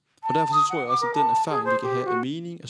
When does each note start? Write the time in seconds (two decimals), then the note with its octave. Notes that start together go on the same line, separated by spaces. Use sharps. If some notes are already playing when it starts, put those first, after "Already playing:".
0.23 A5
0.52 D#6
0.70 F#5
0.88 D6
1.01 A#4
1.14 A5
1.50 G#4
1.65 C5
1.83 G4
2.05 F#4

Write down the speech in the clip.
Og derfor så tror jeg også, at den erfaring, vi kan have af mening, af